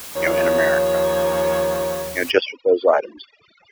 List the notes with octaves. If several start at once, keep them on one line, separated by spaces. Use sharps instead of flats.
D#2 F3 C#5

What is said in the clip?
you know, in America. You know, just with those items.